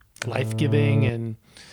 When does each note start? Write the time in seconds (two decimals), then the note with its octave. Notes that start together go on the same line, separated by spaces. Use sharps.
0.24 A2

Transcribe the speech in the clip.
life giving and